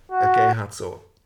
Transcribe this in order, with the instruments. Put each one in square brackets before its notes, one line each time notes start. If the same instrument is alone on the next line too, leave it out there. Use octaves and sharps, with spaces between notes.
[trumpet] F#4